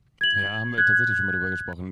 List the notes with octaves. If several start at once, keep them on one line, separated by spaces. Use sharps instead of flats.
G#6 F#7
F#6 G#6